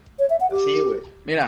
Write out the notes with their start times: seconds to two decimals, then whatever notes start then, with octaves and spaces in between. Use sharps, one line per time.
0.19 C#5
0.30 E5
0.40 F#5
0.51 G4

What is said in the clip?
Así, güey. Mira.